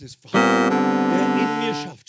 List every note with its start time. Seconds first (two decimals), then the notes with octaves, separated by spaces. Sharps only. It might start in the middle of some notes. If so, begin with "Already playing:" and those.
0.34 A#2 G3 B3 C4
0.70 D3